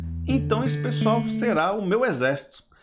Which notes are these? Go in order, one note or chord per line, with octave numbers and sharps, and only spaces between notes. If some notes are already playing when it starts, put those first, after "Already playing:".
Already playing: E2
D3
D3
A3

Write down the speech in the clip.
Então esse pessoal será o meu exército.